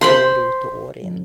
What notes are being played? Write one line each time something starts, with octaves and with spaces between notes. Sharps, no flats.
C5 B5 C6